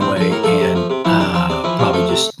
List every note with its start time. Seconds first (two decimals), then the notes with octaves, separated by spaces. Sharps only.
0.01 A2 C4 C5
0.16 F3 A4
0.30 A2 A#4
0.44 F3 A3 A4
0.60 C3
0.75 F3
0.90 C3
1.05 E3 F3 E4
1.19 C3 D4
1.34 F3 C4
1.50 C3 D4
1.64 E3 F3 E4
1.79 C3 F3 F4
1.93 F3 A3 A4
2.09 C3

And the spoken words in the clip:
way, and uh, probably just,